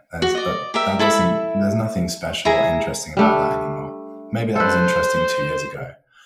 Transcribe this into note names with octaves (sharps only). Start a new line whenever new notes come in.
F#4
D5 D#5
G4 A#4 E5
E4 A4 E5 B5
E4 G#4 A#5
G3 A3 D4
A4 B4 C5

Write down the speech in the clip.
There's, but that doesn't, there's nothing special or interesting about that anymore. Maybe that was interesting two years ago.